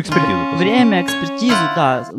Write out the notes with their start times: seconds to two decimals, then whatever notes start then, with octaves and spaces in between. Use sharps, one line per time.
0.12 C#4 F4
1.08 C#5
1.49 E4 F4 F#5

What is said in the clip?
экспертизу, по сути. Время, экспертизу, да.